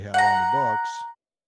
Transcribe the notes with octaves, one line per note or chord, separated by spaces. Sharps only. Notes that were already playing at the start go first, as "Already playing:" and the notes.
F#5 A#5